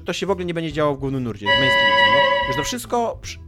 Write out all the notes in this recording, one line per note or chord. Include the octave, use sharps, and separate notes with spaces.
C#5 B5